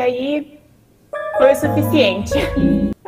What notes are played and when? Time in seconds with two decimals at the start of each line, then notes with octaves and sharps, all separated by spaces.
1.13 D5 D#5 D6 G#6 A6
1.34 D5 D#5 G#5
1.64 G#2 A#3 C5 F5
1.84 B5
2.30 G1 D#2 B4 C#5 G#6
2.56 E3 G3 G#3 C4 C#4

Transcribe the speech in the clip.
aí foi o suficiente.